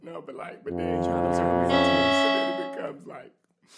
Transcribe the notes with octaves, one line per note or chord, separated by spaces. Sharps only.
F2
C#4 E5